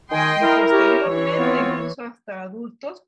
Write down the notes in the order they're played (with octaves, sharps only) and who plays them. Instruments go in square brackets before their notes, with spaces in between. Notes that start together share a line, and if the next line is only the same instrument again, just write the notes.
[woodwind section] D#3 G#5 [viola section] D#5 G5 C6
[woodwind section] E4 A#4
[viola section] G4 C#5
E3 C#5
[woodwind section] B3 C4 F4